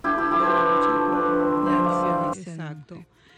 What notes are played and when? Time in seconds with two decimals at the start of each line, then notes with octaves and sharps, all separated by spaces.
0.04 D3 E4 G4
0.18 E4 G4
0.31 F3 A3 E4 G4
0.40 C5
0.45 G4 B4
0.58 D3
0.86 F3 A3
1.12 D3 B4 D5
1.39 G3 C5 E5
1.66 D3 C5 E5
1.84 D5 F5
1.93 G3
2.03 E5 G5